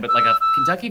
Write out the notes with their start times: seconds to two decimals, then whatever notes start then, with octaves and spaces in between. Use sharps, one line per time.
0.08 E6
0.41 E6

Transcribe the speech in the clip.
But like a Kentucky